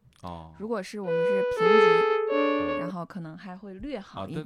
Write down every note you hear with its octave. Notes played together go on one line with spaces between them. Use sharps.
B4
G#4 A4
D4 C#5